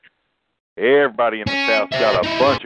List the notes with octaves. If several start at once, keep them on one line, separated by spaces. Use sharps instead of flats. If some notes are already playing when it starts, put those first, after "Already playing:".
C#4
C5 E5
D#4 E4
G#4 C5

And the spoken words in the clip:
Everybody in the South's got a bunch